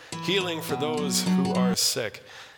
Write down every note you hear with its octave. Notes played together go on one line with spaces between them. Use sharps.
E3
A2
B2
F#3
F#3 D4
F#4
F#3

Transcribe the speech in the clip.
healing for those who are sick.